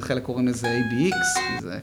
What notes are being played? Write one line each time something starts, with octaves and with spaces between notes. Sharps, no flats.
G#5
F#5
F#4 C5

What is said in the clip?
חלק קוראים לזה ABX, כי זה